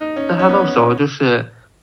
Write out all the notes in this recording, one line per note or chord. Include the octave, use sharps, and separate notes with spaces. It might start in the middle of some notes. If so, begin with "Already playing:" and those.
Already playing: D#4
C#4
C#4
B3
C#4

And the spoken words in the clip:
那它到时候就是